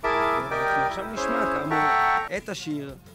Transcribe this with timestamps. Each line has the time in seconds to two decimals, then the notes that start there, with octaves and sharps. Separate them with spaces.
0.04 E4 G#4 A#4 E5 A5 D6
0.51 G4 A#4 D5 D#5 G5
0.90 E4
1.16 C#4 E4 G#4 C5 C#5
1.70 A4 E5 F#5 G5 A#5 C#6